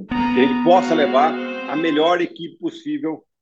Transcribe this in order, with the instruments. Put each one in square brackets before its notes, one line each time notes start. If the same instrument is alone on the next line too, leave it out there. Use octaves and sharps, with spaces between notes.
[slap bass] B3 [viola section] A#5
[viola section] G#3 F#4 F5
C4 C5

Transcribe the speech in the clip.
que a gente possa levar a melhor equipe possível